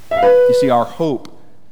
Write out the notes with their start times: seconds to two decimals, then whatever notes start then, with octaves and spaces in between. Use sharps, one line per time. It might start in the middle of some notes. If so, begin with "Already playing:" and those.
0.11 E5
0.17 F5
0.23 B4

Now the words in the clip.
You see, our hope